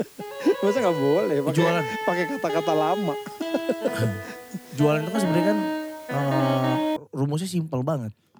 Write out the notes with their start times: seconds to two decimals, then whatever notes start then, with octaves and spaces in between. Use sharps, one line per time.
0.20 G#4
0.31 C#5
0.43 B4
0.54 C#5
0.66 B4
1.58 A4
2.49 G#4
3.41 E4
3.81 A3
3.87 B3
4.79 A3
4.91 A3
5.02 A3
5.14 C#4
5.25 D#4
6.08 B3
6.18 C#4
6.31 D#4
6.41 C#4
6.64 D#4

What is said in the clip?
Masa nggak boleh pakai Jualan. pakai kata-kata lama. jualan itu kan sebenarnya kan eh, rumusnya simpel banget.